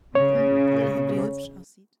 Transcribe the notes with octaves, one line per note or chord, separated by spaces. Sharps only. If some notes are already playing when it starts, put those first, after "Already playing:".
C#3 C#5